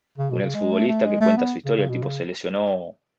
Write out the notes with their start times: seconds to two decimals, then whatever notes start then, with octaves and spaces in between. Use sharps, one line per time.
0.18 C#3
0.30 B2
0.43 C#3
0.55 G#3
0.72 A3
0.88 A3
1.05 G#3
1.20 A3
1.37 B3
1.65 C#3
1.78 C#3
1.89 B2
2.03 C#3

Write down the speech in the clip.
un exfutbolista que cuenta su historia. El tipo se lesionó